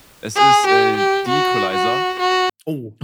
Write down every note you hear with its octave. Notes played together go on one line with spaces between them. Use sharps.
G#4
G4
G4
F#4
F#4
F#4